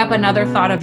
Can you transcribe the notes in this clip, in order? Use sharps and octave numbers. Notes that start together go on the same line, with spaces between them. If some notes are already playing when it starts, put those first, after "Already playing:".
Already playing: C#3
B2
B2
B3
B2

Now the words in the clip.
up another thought of